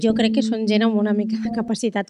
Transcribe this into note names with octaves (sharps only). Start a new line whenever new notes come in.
A3
A#3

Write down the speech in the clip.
jo crec que són gent amb una mica de capacitat